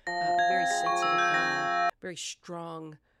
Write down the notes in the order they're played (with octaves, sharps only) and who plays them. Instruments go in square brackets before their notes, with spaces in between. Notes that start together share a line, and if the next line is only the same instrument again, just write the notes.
[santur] F3 [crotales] A#6
[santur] F3
[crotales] G#6
[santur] C4
[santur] G#3 [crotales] A#6
[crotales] C#6
[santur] F3
[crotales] E6
[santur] F3
[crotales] G6
[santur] C4 [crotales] A#6
[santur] F5